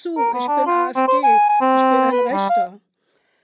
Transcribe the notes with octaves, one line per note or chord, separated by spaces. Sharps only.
A#4
B3
D4
F4
C4
C5
G#5
G#5
C4
B4
G3
F5